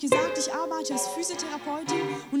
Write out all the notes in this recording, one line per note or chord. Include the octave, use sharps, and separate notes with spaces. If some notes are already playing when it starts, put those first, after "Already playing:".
G#3 C5
F#3
A2
C#3 A#3 G4